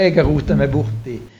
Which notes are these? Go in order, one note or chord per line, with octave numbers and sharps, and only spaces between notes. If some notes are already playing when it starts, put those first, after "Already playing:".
F#2
G#2
G#3
E3
A2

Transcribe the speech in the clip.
jeg har rota meg bort i.